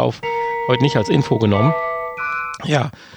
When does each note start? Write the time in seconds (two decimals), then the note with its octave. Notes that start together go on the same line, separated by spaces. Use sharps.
0.23 A#4 A#5 B6 C#7 F7
1.53 B4 E5 A5 D6 B6 C#7
2.17 C6 D6 E6 F#6 D7 D#7